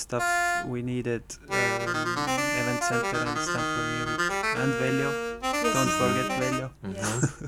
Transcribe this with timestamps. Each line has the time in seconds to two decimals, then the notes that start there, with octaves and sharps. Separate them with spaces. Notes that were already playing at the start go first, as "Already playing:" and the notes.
0.20 F4
1.51 G3
1.78 G3
1.86 F3
1.94 D#3
2.05 F3
2.16 D3
2.27 C4
2.38 D4
2.81 F4
2.91 A#3
3.03 G3
3.13 D#3
3.25 D3
3.35 D#3
3.46 F3
3.57 D#3
4.05 D#3
4.18 F3
4.30 G3
4.43 A3
4.55 A#3
5.43 C4
5.53 D4
5.64 D#4
5.74 D#4
5.86 D#4
6.29 C4
6.40 D4
6.52 D#4